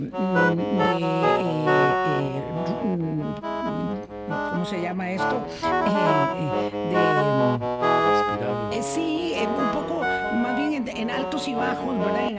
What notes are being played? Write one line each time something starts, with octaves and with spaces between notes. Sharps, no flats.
F#3
G#2 B4
G#2
F#3 A4
F#3
B2 G#4
B2
F#3 F#4
F#3
B2
B2
E3
F#2
F#2
G#3
G#3 E4
G#3
G#2
G#2
G#3 D4
G#3
A2
A2
D3 D4
E2
E2 E4
F#4
E4
G#3
D4
F#3 E4
F#3
G#2
G#2
G#3 F#4
G#3
B2
B2
E3 G#4
G#2
G#2
G#3
C#3
F#2
F#2
G#3
E3 G#4
F#2
F#2 F#5
G#3
C#3
E2
E2
F#3
D3
F#2
F#2
G#3